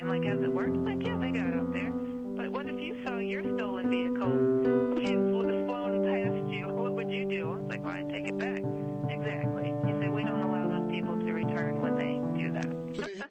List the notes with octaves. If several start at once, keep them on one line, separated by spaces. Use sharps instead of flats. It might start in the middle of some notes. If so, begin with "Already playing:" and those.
Already playing: E3 B3
C3
F2
F2
B3
B3
G3
B3
G3
B3
B3
C3
B3
G3
D4
G3
D3
G3
G3
D3
D4
G3
D3
D3
D3
D3
A3
F3
A3
D3
B3
E3
B3